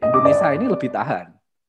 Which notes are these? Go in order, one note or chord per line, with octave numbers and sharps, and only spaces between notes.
D#5
D6
D5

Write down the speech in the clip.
Indonesia ini lebih tahan.